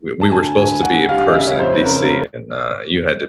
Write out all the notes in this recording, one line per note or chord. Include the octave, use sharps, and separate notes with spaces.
A5
D2 G#5
D2 G#5
D2 F#5
G3 F5
D#5
C#3 E5
C#5
F2 C5
B4
C#3 A#4